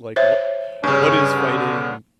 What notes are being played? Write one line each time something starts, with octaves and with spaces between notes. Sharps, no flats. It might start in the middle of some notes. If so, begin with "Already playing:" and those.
C5 C#5 E5
G2 C#3 C#4
D3